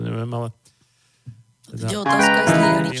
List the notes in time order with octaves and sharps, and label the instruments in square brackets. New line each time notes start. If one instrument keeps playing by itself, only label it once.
[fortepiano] C#3 C6 [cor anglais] G#5
[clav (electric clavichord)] G#3 [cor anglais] B4 [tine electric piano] G5 A#5
[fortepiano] D#2 D#4 [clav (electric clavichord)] C#3 E3 [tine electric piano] E4
[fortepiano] A#5